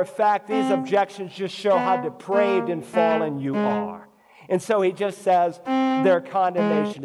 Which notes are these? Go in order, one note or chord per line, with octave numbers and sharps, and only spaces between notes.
C4
B3
A#3
A3
G#3
C4
G#3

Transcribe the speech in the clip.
of fact, these objections just show how depraved and fallen you are. And so he just says their condemnation